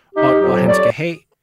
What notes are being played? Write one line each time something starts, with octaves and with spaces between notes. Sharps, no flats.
D#4 G4
F2 F#3
C#5 D5